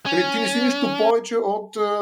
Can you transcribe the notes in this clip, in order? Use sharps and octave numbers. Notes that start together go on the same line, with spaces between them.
C#4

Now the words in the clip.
Нали, ти не си нищо повече от